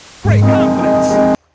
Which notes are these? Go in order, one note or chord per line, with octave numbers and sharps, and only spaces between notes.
F#1 G#2
F2 F3 G#3 D#4
F#1
F2 F3 G#3 D#4
F#1
F2 F3 G#3 D#4